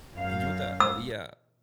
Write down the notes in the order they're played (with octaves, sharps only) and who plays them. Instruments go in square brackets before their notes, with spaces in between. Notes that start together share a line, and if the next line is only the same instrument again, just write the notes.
[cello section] F#2 F5
[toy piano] E6